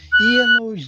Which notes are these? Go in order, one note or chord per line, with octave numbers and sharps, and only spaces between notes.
F#6